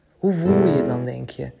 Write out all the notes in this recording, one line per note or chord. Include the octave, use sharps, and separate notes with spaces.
E2 B2 G#3 A4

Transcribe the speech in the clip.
Hoe voel je je dan, denk je?